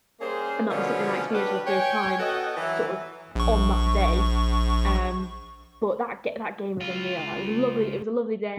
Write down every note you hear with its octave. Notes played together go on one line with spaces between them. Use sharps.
G3 A#3 C#4 G#4 C5
B2 D3 F3 B3 C#4 G#4
D4 F#4 G4 B4
C#5 G5 G#5
B3 F#4 A4 D#5
E3 F#3
A#1 C#6
C#2 F4